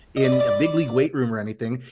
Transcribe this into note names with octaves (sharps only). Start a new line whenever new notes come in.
D#5
D5
B5
D5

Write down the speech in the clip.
in a big league weight room or anything.